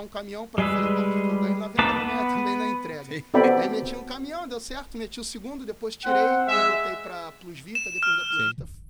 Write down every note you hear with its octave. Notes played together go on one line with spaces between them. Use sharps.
G3 G#3 G#4 B4 E6
A#3 D#4 B4 A5 D6
B3 B4
B3 C4 A4 D5 G5 B5
C4 F#5
G#3 E5
E7
F6